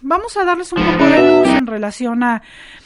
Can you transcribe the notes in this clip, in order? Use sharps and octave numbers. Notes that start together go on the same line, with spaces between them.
G#2 F3 B3
C#3 D4 D#4
B2 E5
C2 D#4 G4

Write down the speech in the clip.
Vamos a darles un poco de luz en relación a